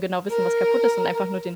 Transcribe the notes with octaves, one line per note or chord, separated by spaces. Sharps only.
A#4